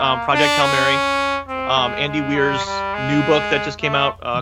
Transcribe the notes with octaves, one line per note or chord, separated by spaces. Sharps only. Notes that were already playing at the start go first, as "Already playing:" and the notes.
Already playing: A#3
D4
C#4
C4
G#3
G#3
G3
G3
G#3
A3